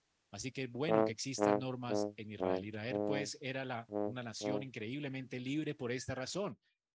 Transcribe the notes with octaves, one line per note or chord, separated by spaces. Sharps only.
A2
G#2
G#2
F#2
G#2
G#2
G#2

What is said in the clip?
Así que es bueno que existan normas en Israel. Israel pues era la, una nación increíblemente libre por esta razón.